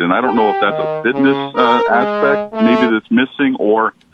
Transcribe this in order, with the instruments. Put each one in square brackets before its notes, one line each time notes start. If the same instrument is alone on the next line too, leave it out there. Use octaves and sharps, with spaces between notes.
[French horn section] G4
D#3
C#3
A#4
G#3
A3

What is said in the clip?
And I don't know if that's a fitness uh, aspect maybe that's missing or